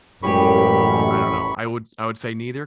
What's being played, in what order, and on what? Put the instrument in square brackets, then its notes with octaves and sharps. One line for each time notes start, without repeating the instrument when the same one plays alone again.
[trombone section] A1 F#2 [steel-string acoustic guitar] G3 G#3 G4 [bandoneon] B5 C#6